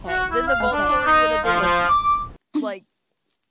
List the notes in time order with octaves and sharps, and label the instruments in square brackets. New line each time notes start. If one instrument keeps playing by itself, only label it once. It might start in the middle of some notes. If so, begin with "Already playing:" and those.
[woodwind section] F#4
E4
F5
D4
D#4
F3
F3
D6